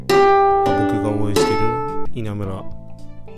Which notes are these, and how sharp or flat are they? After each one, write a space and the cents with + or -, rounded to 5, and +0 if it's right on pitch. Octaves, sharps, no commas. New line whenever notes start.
G4 +15
D4 -5
A4 -10